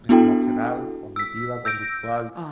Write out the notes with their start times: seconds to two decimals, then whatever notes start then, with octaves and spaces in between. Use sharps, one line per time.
0.09 B3 D4 E4 F#4 A4 G5
1.16 E6 B6
1.65 E6 G6 A#6 D7